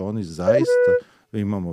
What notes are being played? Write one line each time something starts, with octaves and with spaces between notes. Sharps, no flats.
C#5
D5
E4
B4